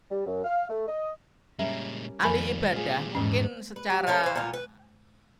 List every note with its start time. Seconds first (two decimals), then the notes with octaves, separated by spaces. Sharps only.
0.11 G3
0.26 F#2
0.44 F5
0.69 A3
0.87 D#5
1.59 A#2 G3 G#3 C#4 A#4 E5
2.24 F2 D#3 G3 A#4 G#5 B5
2.72 A#2 G3 F4 G#4
3.15 E2 G#2 C#4
3.76 B4
3.90 G4
4.07 A3 C#4 F4 A#4
4.24 C5 F5
4.36 A#2 F3 B3 F4
4.54 B4